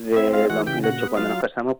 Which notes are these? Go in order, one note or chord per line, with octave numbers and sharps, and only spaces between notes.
C4 E4 E5
G#3 F4 F5
E3 F#4 F#5
C#3 G4 G5
A#2 F#4 F#5
B3
F#3 F4 F5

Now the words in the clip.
de 2008 cuando nos casamos,